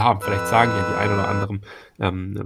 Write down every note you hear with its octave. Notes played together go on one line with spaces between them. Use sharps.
F2 B4 E6